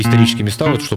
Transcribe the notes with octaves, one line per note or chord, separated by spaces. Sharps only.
A#2
D3